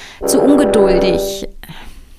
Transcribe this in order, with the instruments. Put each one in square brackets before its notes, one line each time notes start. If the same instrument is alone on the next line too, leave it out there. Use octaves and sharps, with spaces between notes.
[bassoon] C#2 [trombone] G3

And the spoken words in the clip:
zu ungeduldig.